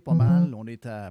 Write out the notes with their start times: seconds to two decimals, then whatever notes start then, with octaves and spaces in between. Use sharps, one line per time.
0.10 E3
0.19 A#2
0.28 F3